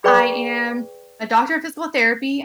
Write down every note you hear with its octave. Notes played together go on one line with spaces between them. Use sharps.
G#4 B4 D5 G5 C#6 D6